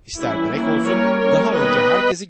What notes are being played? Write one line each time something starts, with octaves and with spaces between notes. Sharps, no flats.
E3 G3 C#4 E4
E3 A#3 C#4 E4
G3 A#3 C#4 A#4 C#5
G3 A#3 C#4 A#4 C#5
D#3 G3 B3 B4 D#5